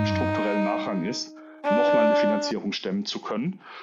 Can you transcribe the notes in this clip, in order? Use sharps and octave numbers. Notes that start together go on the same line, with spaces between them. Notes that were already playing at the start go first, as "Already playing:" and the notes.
Already playing: D#4
D4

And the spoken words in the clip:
im strukturellen Nachrang ist, nochmal eine Finanzierung stemmen zu können.